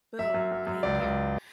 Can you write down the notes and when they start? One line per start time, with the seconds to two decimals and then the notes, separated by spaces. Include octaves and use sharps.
0.19 F#2 E5
0.34 F#2
0.52 F#2
0.67 F#2
0.83 C#2 D5
1.00 C#2